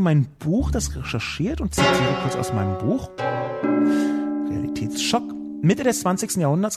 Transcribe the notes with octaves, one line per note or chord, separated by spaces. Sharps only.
D2
C3 F#3 C#4
F#3
B2 D3 C4 C#4
A3 D4 F#4